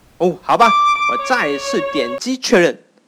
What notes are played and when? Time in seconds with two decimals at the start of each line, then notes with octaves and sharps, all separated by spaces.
0.61 D6
1.18 C#5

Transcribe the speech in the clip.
哦，好吧。我再次点击确认，